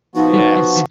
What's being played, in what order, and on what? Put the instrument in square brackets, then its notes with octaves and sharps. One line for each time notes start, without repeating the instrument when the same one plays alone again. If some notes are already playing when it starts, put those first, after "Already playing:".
[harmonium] F3 B3 F#4 [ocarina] D#4